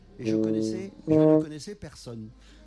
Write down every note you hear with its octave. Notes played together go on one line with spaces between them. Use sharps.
A2
D#3